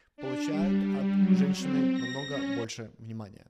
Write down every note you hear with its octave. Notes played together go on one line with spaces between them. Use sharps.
D4
G3
G3
F#3
C4
A#6
C#4